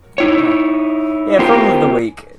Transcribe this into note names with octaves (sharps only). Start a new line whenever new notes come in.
D#4 E4 C#5
B3 F4 G4 A#4 C5